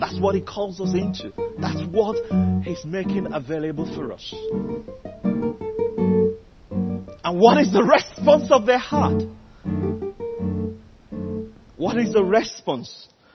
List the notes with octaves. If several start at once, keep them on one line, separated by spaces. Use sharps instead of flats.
G4
F#2 D#3 F#3 A4
F#2 D#3 F#3 D5
D#5
D5
A#4
F#2 D#3 F#3
D5
D5
A#4
F#2 D#3 F#3 D5
C5
D2 C3 G3 A#3 D#4 G4
D2 C3 G3 A#3 D#4 F#4
A4
G4
A4
D2 C3 G3 A#3 D#4 A4
A#4
C5
D#5
D2 C3 G3 A#3 D#4 D5
A#4
A4
A#4
G2 F#3 A#3 A4
G2 F#3 A#3 C5
D5
D5
D#5
G2 F#3 A#3 D5
G2 F#3 A#3 D#5
D#5
D5
F#2 D#3 A3 D4
F#2 D#3 A3 D4
G4
G4
A#4
F#2 D#3 A3 D4
F#2 D#3 A3 D4 C5
C3 D#3 A3 C4 D#4 D#5
D5
D#5
D5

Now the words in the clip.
That's what He calls us into. That's what He's making available for us. And what is the response of their heart? What is the response